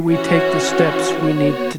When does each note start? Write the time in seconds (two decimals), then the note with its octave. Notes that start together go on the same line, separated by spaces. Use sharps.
0.10 E3 C#4 F#4
1.22 B3 F#4 C#5